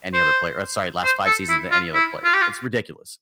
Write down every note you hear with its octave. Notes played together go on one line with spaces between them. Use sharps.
C5
C5
A4
E4
F4
E4
F4
G4
F4